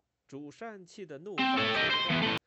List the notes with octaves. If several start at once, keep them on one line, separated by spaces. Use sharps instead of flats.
C4
A4 C#5
G4 D#5
C5 C6
E3 B3
E3 A3